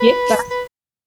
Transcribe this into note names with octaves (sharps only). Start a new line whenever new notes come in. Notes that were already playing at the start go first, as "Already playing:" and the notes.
Already playing: B4
B4